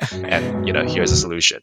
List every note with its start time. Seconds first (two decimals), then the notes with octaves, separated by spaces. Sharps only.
0.11 F#2
0.33 B2
0.43 G#2
0.54 F#2
0.65 F#2
0.76 B2
0.86 D#3
0.98 F#3